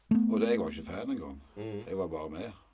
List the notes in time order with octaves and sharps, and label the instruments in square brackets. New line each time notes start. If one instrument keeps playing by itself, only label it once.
[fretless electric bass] A3 B3